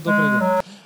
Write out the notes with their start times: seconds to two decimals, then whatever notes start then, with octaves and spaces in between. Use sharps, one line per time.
0.07 G#3
0.40 F#3